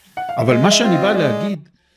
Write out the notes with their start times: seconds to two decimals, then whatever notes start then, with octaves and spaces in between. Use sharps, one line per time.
0.17 F#5
0.29 F5
0.39 E5
0.49 G#3 D#5
0.63 D#5
0.71 E5
0.82 C4 F4
0.93 D#5
1.14 G#3 D5